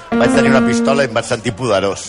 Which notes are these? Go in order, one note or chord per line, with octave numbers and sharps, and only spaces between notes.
A#3
C4
A#3
A#3